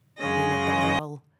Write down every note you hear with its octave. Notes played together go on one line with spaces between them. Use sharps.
F#2 C#3 G#3 D#5